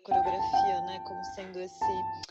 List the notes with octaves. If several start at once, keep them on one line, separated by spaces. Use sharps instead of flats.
G5
A5
A5
G5
A5